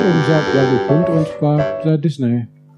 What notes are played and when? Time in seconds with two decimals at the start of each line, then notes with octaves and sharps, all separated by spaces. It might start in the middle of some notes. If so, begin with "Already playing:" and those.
Already playing: G2 G4 D5 F#5
0.12 F#4
0.33 G4
0.46 F#4 A4
0.60 G4
0.75 G4
0.88 C#5 E5
1.02 C#5 E5
1.16 B4 D5
1.58 G2 C#5 E5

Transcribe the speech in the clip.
eben Und, sehr, ja gut, bunt und war sehr Disney